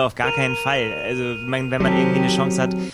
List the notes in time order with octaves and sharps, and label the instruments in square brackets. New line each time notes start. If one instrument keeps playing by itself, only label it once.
[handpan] A#4 [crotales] F6 D#7 F7
[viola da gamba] D#3 G4 [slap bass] F#3 [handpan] C4 A4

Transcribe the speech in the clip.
auf gar keinen Fall. Also wenn man irgendwie eine Chance hat,